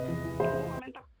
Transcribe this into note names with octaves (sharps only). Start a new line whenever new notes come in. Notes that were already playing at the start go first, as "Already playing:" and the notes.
Already playing: C3 B4 D#5
E2
E3
E2 C5 E5